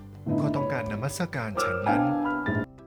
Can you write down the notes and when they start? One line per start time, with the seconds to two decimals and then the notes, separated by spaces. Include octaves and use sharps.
0.26 A2 D3 B3 D#4 E4
0.56 C#5 B5
1.54 A#4 C5 C#5 D6 E6 F6
1.86 B3 D4 F5 G5 G#5
2.24 B5 F6
2.46 A#1 G#2 A3 A6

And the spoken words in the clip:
ก็ต้องการนมัสการฉันนั้น